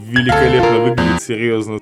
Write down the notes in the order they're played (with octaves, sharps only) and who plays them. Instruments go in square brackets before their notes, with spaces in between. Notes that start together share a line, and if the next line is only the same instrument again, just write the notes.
[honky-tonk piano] G#6
[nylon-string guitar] D2 [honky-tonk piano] A4 F5
[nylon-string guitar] F4 A#4
[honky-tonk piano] E2 [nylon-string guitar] F3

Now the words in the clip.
Великолепно выглядит, серьезно.